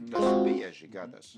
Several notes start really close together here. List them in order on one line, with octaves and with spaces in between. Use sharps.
F4 G#3 C4 F#4